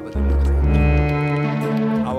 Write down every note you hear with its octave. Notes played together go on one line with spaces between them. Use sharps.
C#2
D3
A3